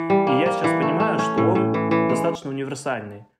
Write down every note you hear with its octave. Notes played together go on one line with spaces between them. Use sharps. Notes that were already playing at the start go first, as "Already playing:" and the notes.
Already playing: E3
G3
A#3
A#3
E3
A3
A3
C#4
A2
A2
E3
E3
G#3